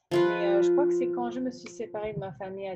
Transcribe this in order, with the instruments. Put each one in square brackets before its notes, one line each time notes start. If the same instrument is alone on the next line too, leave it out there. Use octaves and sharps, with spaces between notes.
[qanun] F3 F4 B4